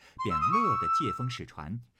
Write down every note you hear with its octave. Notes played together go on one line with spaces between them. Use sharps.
C6
E6
D#6
C#6
E6